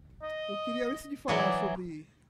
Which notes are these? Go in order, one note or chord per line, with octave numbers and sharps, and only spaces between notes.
D#5
E3 F#3 G#4 D5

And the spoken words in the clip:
Eu queria, antes de falar sobre